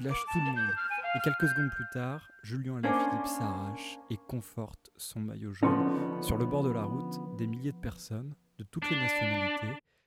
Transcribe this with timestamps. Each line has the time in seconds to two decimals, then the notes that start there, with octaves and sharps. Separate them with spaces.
0.10 D6
0.27 A5
0.56 G6
0.77 F6
0.90 G#5
1.03 F5
1.19 F6
1.39 G6
2.83 A#3 C#4 D4 A#4 C5
5.63 D3 F3 B3 C#4 D#4
8.82 D4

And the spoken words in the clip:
lâche tout le monde. Et quelques secondes plus tard, Julien Alaphilippe s'arrache et conforte son maillot jaune. Sur le bord de la route, des milliers de personnes, de toutes les nationalités.